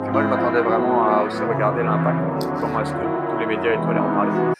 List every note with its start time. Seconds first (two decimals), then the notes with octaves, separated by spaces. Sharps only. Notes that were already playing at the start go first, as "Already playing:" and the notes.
Already playing: G#2 F3 G#3 C4
0.14 E4
0.39 F4
0.64 A2 F#3 B3 F#4
1.03 F4
1.41 F#2 C#3 E3 E4
1.66 C4
1.91 E4
2.16 D#2 D3 F#3
2.93 F#2 D#3 F#3 F4
3.03 E4
3.14 F4
3.31 E4
3.69 C3 E3 G#3 B3 E4
3.95 D#4
4.35 F#4